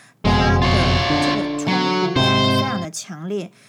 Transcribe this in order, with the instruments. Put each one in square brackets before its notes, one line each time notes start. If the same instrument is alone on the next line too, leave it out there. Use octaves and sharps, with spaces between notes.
[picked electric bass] F#1 F2 B2 [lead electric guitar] G#3
[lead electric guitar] F4 C#5
[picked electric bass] D3
[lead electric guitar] F#3
[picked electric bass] G#2 C3 [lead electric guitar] C5